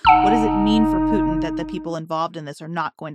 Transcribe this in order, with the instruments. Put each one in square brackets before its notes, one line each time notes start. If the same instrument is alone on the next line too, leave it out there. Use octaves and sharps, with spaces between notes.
[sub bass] F#1 [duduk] D#4 [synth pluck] F#5 A5 E6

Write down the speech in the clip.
What does it mean for Putin that the people involved in this are not going